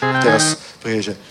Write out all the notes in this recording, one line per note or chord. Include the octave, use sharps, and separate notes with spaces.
C3 G#4
G5
D#3 G#5
G5